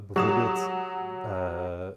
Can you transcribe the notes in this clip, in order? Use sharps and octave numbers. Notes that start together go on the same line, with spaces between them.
F#3 G4 D#6 E7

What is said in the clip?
bijvoorbeeld, uh,